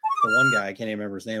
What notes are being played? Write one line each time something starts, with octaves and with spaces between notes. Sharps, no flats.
A5
C#6
D#6
D6
F6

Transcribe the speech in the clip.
the one guy. I can't even remember his name.